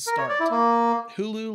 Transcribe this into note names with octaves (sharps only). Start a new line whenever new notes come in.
A#4
C#5
D5
E4
A#3